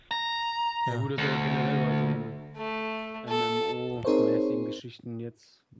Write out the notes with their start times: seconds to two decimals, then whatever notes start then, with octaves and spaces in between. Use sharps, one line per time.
0.11 A#5
1.18 D2
2.56 A3
3.28 A4
4.05 C4 D#4 G#4 A#4 C5 C#5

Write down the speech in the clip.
Ja, ja gut, also generell bei so einem MMO-mäßigen Geschichten jetzt